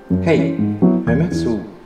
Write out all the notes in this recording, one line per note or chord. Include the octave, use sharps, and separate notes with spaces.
F#2
E3 C#4
G#2
F#3 B3 E4
E1 G#6
E2 E3